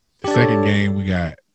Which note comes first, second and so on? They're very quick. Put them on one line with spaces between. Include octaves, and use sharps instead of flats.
G4 D4 D5 A4 C#5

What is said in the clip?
the second game we got